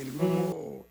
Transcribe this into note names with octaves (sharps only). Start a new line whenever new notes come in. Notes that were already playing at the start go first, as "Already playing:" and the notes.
E3 F#3